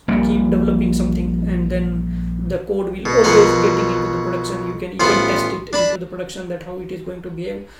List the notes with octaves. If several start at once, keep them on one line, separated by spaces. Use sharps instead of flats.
A#1 A#2 G3
B2
F2 B2 A#4 F#5 C6
A1 B3 F4 C5 B5 C6
D4 A5 B5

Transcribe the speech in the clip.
keep developing something and then the code will always getting into the production. You can even test it into the production that how it is going to behave.